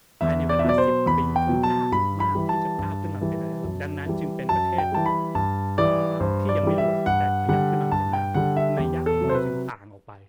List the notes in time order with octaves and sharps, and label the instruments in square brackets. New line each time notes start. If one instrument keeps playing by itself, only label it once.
[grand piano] E2 E5
D5
E5
B2 F#3 D5
C5
E2 B5
G5
B2 F#3
A5
G2 B5
B5
E3 G3
A5
G2
E3 G3
F#2
E3 G3
F#2 A5
G5
E3 G3 A5
B5
G2 A5
E3 G3 D5
G2 C5
D5
E3 G3
E5
G2 F#5
D3 G3 F#5
G2 A5
G5
D3 G3 F#5
E5
E2 G4
A4
C3 F#3
C5
B4